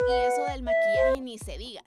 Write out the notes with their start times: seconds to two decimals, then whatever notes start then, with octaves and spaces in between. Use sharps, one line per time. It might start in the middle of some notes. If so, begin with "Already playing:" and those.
Already playing: B4
0.09 F#5
0.67 E5
0.96 C5